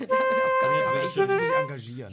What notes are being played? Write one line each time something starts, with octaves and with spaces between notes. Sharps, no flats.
C5
G4
G4
A#4
C5